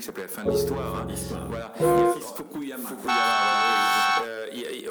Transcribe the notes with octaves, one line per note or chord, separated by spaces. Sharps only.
C2 F2 G#4 A4 C#5
C#2 D#3 F4 B4
F#5 G5 A5 C#6 E6 G6